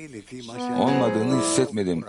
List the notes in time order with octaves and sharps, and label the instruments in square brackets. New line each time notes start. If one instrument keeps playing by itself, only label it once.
[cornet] B3
[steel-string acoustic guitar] F#3 G#4 C5
[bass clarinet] E4 [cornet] D5